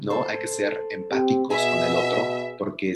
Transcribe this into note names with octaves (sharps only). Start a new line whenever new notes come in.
A4 C5
C4 G4
B2 G#4 E5 G#5